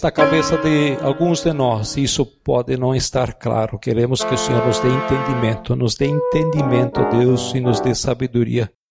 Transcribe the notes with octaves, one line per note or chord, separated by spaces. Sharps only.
D#3 C#4 C6 E6 G#6 D7
F3 A3
B4
G#1 D#3 G3 C#4
G#3 C#4 D4 F#4 G#4 A#4
G2 B2
B1 D4 E4 F#4 G4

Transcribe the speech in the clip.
na cabeça de alguns de nós isso pode não estar claro. Queremos que o Senhor nos dê entendimento, nos dê entendimento, Deus, e nos dê sabedoria.